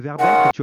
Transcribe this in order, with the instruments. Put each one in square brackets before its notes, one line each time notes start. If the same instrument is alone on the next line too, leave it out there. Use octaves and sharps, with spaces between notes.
[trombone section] D#3 G#3 C#4 F4 [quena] F#5